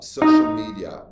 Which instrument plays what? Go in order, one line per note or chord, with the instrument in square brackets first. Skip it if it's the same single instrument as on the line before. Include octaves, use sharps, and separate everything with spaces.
[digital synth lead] D#4